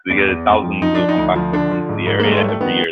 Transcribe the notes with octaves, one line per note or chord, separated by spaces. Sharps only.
E2
E2
F2
F3
F3 D#4
F3 D4
D#4
D2
F3
D3 D4
F3
G#2
G#2
A#3
G3 A3
G#3
A3
G3
A3
D#3 B3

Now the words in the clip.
We get thousands of humpbacks that come to the area every year.